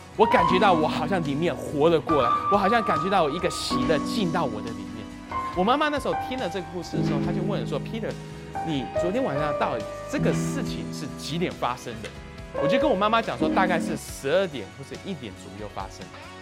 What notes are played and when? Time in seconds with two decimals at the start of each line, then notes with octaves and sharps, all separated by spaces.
0.23 A#5
0.31 B5
0.40 C6
0.47 A#2 F#3 B3 D4 C#6
2.09 D6
2.20 D#6
2.30 D6
2.89 D#6
3.70 F#3 B3 D4 C#6
5.31 C6
6.13 G5
6.93 D#3 G#3 C4 E4
8.55 G5
8.95 D#5
9.35 D5
10.16 E3 G3 B3
12.54 C5
12.58 C#5
13.39 F#3 A3 C4 D#4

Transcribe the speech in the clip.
我感觉到我好像里面活了过来，我好像感觉到有一个喜乐进到我的里面。” 我妈妈那时候听了这个故事的时候，她就问说：“Peter，你昨天晚上到这个事情是几点发生的？”我就跟我妈妈讲说，大概是十二点或者一点左右发生。